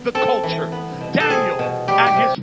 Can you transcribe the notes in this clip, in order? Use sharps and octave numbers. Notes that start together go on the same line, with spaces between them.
C4 A4
E3
B3
B2
A4
C4 G#4
B2
G3 G4
G4
C3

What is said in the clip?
the culture, Daniel and his